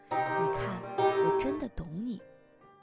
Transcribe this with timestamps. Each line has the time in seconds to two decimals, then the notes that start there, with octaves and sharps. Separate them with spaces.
0.11 C3 D#4 G4
0.26 D#3
0.41 A3
0.54 A#2
0.69 A#2
0.83 G3
0.98 A2 D#4 G4
1.12 A3
1.27 A2
1.41 A3